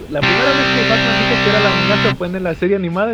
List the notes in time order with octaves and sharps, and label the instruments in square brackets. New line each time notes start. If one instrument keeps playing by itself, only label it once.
[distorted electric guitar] C3 G3